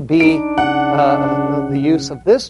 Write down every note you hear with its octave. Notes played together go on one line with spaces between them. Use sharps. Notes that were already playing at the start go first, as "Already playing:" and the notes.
D4 D#4 D7
C#3 F#5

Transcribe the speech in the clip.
be uh, uh, the use of this